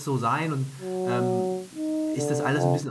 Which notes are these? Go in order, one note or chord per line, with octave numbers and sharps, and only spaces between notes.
F#3
D#4
D3
F2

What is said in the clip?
so sein. Und ähm, ist das alles ein bisschen